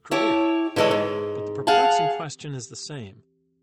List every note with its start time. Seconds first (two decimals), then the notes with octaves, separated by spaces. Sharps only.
0.11 E4 G4 C#5 A5
0.76 D3 E3 G#3 A4 C#5
0.91 G#2
1.67 G#4 F5 F#5 G#5 A5